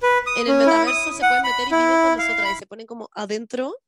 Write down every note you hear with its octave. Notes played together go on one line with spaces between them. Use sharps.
B4
D#6
C#4
E4
D#6
F#5
B5
E4
F5
B5